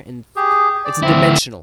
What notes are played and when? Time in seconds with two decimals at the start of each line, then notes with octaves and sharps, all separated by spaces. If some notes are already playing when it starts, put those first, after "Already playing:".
0.36 G4 G#4
0.85 D5
1.03 D2 C4 E4